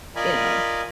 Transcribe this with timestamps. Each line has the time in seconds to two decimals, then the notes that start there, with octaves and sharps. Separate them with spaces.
0.16 F4 A#4 D5 D#5 G#5 B5